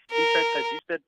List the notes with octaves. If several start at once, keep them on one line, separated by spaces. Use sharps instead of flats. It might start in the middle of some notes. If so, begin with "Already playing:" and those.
A#4